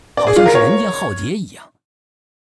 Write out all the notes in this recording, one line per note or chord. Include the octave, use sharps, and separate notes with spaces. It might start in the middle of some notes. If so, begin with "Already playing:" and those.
D5
G#4
F4
A#4
C#5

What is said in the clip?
好像是人间浩劫一样。